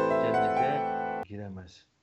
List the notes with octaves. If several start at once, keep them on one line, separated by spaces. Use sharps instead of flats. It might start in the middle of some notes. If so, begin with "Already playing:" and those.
Already playing: A2 E3 A3 C4 G4 A4 B4 C5
E5
F#5
G5